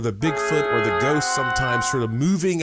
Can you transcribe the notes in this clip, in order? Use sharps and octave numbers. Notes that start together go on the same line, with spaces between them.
A3 C#4 G#4
C4 F#4 C5 F#5